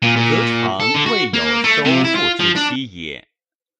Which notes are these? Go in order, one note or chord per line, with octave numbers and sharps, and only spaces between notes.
A#2
A#2
A4
D3
F#4
A#3
A3
C3
E4
F4
F3
D4